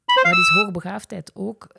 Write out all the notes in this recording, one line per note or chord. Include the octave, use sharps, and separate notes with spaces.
B5
C5
F5
E6